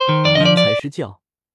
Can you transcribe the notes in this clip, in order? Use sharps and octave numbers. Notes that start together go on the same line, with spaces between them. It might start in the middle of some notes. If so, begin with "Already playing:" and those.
Already playing: C5
D#3
F2 D5
D#5
F3
D5
D5